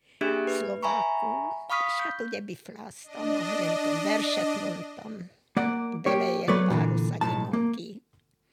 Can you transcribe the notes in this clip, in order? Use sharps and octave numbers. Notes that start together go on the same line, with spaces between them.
A#3 D4 G4 G#4 E5 F#6
B4
E5 G#5 A#5 B5 C#6
F5 B5 C#6 D#6 F6 B6
G6
D4 D#5
A#3 D5 F#5
A#3 G4 C#5
F#3 A3 B3 B4 C#5 D5
A#2 D3 E3
B1 A2 A5
A#3